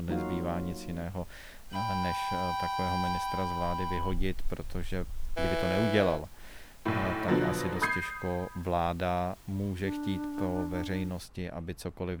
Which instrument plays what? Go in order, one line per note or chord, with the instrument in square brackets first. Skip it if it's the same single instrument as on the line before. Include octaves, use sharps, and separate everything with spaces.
[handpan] F#3 A#3 D#4 F4 F#4 F5
[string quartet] G5 [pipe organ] B5
[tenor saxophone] E3
[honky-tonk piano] B1 A2
B2 D3 F3 F#3
B5 D#6 G6 G#6 C7
[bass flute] D4